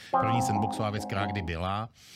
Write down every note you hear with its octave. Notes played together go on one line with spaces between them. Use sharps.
F3 C4
G#2
G#2
G#2
G#2
G#2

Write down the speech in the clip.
první sandboxová věc, která kdy byla.